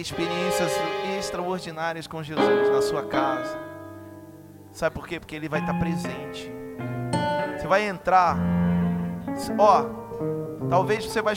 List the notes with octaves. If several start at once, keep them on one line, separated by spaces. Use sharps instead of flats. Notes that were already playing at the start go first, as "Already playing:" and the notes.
G4 G#4 C5 D5 D#5 G#5
G#3 D4 E4 G#4
D#4 E4
F3 F4 G#5
C4 A4 D#5
B2 F4
D4
F#3 A4
F2 A#3
C#4
A3
A#4
D#3
C3
A4
A4